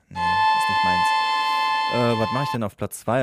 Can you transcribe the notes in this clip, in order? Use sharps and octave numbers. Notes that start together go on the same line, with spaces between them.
A5 C6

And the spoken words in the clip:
Nee, ist nicht meins. Äh, was mache ich denn auf Platz zwei?